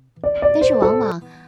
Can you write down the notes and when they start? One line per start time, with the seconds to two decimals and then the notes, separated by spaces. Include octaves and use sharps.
0.24 D5
0.42 D5
0.61 C5
0.82 A4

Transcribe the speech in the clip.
但是往往